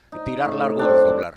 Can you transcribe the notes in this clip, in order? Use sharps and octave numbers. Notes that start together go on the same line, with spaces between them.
D#4
A2
C4 D4